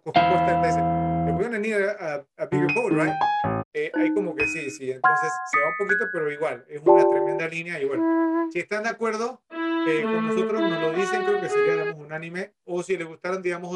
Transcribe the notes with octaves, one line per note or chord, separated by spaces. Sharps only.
E2 E4 C5 F5
D3
D#7
D#3
G5
G#5
A1
D#4 C5
D#7
F#5 C6 F6 G#6
D#6 A6 B6 C#7
F#6 G#6
F4 G4 D5 G5 A5
E4
E4
A3
E4
F#4
G#4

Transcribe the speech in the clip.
corta, y dice, we're gonna need a, a, bigger boat, right? Eh, hay como que sí, sí, entonces se va un poquito, pero igual, es una tremenda línea y bueno, si están de acuerdo con nosotros, nos lo dicen, creo que sería, digamos, unánime, o si les gustaran, digamos,